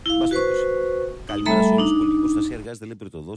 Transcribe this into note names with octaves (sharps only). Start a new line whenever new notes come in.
E4 F5
F#4 B4 C5 C#6
D#4
G3 A3 A4 E5 A#5 B5
D4 D#4